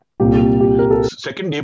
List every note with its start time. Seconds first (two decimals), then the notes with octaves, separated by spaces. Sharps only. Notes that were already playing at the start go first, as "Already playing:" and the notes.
0.20 C2 A#2 G3 G4
0.60 G4
0.79 A#4
0.91 A4